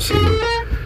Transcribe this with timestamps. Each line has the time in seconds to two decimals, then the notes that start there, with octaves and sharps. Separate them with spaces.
0.11 G#4
0.27 A4
0.43 A#4